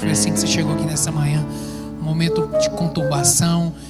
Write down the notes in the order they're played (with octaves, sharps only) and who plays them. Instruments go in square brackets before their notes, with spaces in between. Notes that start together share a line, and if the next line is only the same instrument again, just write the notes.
[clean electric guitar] G#2
[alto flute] A4
D#5
G#3
C5
F4